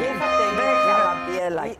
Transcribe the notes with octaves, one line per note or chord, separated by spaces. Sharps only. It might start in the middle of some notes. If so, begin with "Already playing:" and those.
Already playing: C4 F4
D#5
D#5
C4 F4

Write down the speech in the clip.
déjate ir. Deja la piel Y, aquí.